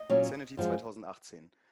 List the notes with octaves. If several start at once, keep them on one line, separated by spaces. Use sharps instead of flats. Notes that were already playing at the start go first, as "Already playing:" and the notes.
Already playing: D#5
A#2 F#3 C#4
F#2 F3 G#3